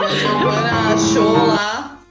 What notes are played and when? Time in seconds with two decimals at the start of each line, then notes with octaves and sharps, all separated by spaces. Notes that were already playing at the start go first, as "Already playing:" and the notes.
Already playing: G3 C#6
0.09 D3
0.25 B3 C6
0.35 G#5
0.41 D3 D6
0.55 F3 D6
0.72 A2 C#6
0.87 G#3 D6
1.04 A2
1.18 G3 C#6
1.34 D#3 A5